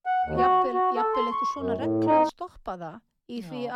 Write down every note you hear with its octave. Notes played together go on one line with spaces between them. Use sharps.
F#5
D#2
F#4
F#4
A4
C6
C#6
F#2
A2
D#4